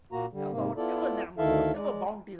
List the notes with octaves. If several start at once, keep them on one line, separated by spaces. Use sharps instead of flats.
A#2 A#3 F#4 A#5
D3 G3
G#2 C3 A#3
B3 E4 F4 A4 D5
D2 D#3 E4 A4 E5 F5
G#3 D5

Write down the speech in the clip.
Ya Allah, whatever ni'mats, whatever bounties